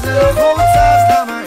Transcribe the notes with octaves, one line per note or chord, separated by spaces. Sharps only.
C#5
D#5
F5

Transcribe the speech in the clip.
זה לחוץ אז למה